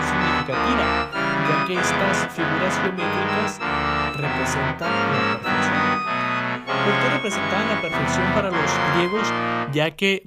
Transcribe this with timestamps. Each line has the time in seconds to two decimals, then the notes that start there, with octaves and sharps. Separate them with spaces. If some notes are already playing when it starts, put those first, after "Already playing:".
Already playing: D#2 D3 F#3 B3
0.20 E6
0.51 D2 D3 F3 A#3 D#6
0.82 E6
1.12 C#3 E3 G3 F6
1.44 D#6
1.74 F2 C#3 E3 G#3 B3 D6
2.36 F2 C#3 E3 G#3 B3
2.97 G2 D#3 G#3 D#6
3.28 E6
3.59 D2 D3 F3 A#3 E6
4.20 E2 C3 D#3 F#3 B3
4.82 G#2 F3 A#3 C#4 F6
5.12 E6
5.43 G2 D#3 F#3 B3 E6
5.74 D#6
6.05 B2 F#3 A3
6.66 C3 F3 G#3 C#4 C#6
7.29 G2 E3 G#3 C#4
7.90 E2 C3 E3 G3 B3
8.51 F2 C#3 F#3 A#3 C6
9.14 A#2 F3 A#3 D#4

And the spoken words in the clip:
significativa, ya que estas figuras geométricas representan la perfección. ¿Por qué representaban la perfección para los griegos? Ya que